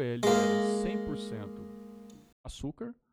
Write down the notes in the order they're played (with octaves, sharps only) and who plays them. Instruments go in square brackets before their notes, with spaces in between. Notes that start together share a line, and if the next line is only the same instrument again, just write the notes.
[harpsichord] G#3 A#3